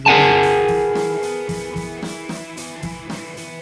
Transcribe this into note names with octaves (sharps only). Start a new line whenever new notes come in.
G#4 A#4 F#5 G#5 A5